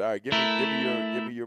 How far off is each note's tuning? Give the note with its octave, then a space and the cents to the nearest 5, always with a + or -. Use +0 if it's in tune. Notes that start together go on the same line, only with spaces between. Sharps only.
A3 +0 E4 +0 A#4 +5